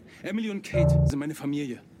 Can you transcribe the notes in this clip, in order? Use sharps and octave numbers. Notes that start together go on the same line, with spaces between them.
D#2 C#3 E3 D5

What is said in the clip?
Emily und Kate sind meine Familie.